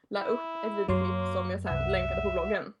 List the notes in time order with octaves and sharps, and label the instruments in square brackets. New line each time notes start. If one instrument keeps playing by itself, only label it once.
[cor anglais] E4
[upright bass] F#2 [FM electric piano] F#3 C#5 C6 [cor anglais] A#3
[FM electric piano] C2 F#5 [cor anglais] E5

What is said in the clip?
la upp ett videoklipp som jag sen länkade på bloggen.